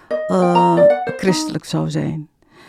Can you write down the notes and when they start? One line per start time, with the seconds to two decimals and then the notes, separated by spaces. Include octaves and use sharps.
0.11 D#5
0.42 G5
0.55 A#5
0.77 D5
0.90 F#5
1.07 C5
1.28 D#4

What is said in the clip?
uh, christelijk zou zijn.